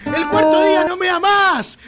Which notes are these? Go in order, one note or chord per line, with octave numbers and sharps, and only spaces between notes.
D4
D#4